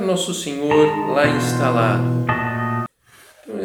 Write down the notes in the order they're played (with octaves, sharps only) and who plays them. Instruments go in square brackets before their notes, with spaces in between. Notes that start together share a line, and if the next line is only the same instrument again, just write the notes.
[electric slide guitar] D#3 G#3 A5 A#5
B2 E3 F4 F#4 C5
A#2 A3 F#4 D#5 A5